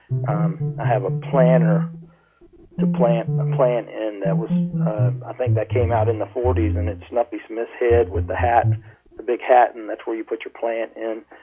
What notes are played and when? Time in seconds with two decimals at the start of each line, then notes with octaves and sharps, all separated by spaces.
0.10 C3
0.28 D3
0.35 E3
0.60 D3
0.83 C3
1.08 D3
1.32 E3
2.78 F3
2.97 F3
3.03 E3
3.27 D3
4.25 E3
4.49 F3
4.73 E3
4.98 B2
5.46 A2
5.71 G#2
5.80 F2
5.89 G#2
6.44 F2
7.90 F2
8.15 F2
8.39 F2
8.63 A2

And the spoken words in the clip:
um, I have a planter to plant a plant in that was uh, I think that came out in the 40s, and it's Snuffy Smith's head with the hat, the big hat, and that's where you put your plant in.